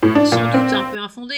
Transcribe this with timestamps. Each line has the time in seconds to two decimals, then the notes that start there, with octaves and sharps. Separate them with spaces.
0.03 A2
0.15 D4
0.32 A#2
0.54 C4